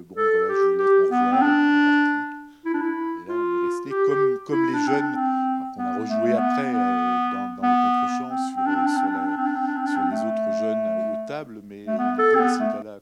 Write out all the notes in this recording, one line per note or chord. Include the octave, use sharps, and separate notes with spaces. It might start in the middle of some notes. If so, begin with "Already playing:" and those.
A4
G4
G4
B3
C4
D4
E4
D4
E4
F4
G4
G4
E4
D4
C4
D4
C4
B3
A3
A3
B3
B3
B3
C4
C4
D4
C4
D4
C4
D4
C4
D4
C4
D4
C4
D4
C4
D4
C4
A3
A3
B3
A4
C4
B3
A3